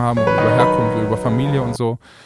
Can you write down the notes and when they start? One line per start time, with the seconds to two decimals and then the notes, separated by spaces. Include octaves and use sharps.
0.17 F#2 C#5
0.27 B4
0.38 D#3 D#4 D#5
0.48 D#4 D#5
0.60 F#2 B4 B5
0.81 F#3
1.03 D#4
1.24 C#3
1.45 C#2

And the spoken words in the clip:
haben und über Herkunft, über Familie und so,